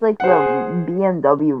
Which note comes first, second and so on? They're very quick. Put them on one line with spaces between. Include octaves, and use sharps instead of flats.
F#5 C5 G#4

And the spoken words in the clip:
like the BMW